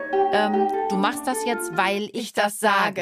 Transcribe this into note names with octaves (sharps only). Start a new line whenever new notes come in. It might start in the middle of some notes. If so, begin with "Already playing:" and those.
Already playing: D#4 C#5
G4
D#4
G4
A4
D4
D4
A4
F4
F4